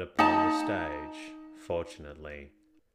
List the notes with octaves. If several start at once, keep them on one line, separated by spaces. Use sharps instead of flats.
D#4 A5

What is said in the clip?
upon the stage, fortunately,